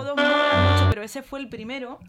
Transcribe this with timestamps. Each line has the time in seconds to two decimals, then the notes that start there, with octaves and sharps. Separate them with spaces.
0.18 D4
0.54 F#2